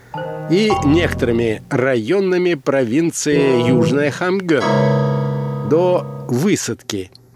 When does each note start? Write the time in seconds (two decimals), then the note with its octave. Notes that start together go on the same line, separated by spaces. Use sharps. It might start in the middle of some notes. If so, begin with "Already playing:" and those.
0.14 D#3 C5 A5
0.70 F1 B2 G5 B5 C#6
3.32 E3 D#4 F#4 A#4
3.67 B2 D#3 F#3
4.61 E2 G#2 C#3 A#3 C#5 E5